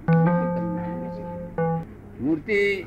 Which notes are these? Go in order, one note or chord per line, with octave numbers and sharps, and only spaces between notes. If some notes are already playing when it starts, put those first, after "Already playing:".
E3
F3
E3